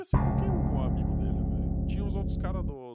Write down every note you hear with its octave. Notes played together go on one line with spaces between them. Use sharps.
F1 C#2 A2 C3